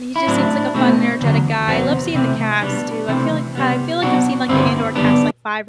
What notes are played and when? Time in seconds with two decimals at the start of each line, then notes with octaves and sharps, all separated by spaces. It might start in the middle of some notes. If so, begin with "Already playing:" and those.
0.16 E4
0.27 A2 F#3 C4 D4
0.75 B2 A3 C4
1.21 E2 D3 F#3
1.67 E2 C3 F#3 B3 C4
2.15 C3 E3 A3 C4
2.61 B2 G3 B3 D4
3.08 C3 E3 A3 C4
3.55 C3 G3 B3
4.02 B2 F#3 C4 D4 F#4
4.48 G2 D3 G3 B3 C4 E4
4.95 F#2 D3 G3 B3 D4